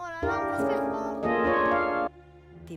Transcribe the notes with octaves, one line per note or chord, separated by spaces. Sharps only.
D4 E4 G4 A#4 F5
A3 C#4 G#4
A#3 F4 G#4 A4 D#5
D4 F4 C#5
F5